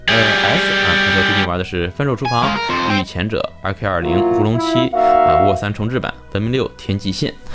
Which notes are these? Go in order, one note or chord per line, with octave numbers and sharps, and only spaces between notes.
G3 G#4
G#5
G#3 F5
A#4
F2 C5
C5 G5
F#3 A#3 E4 F4
E4 F4
A#3 D#4 F#4 E5 F5